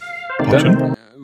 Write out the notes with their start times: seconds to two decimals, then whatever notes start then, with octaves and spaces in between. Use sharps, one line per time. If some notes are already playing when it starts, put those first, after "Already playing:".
Already playing: F5
0.30 C5
0.39 C3 D#3 A3 C4 D#4 D5
0.62 C5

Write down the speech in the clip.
Button? Dann,